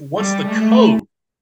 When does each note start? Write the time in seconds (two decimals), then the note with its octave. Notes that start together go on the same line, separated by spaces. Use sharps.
0.17 G3
0.46 A3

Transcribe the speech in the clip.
What's the code?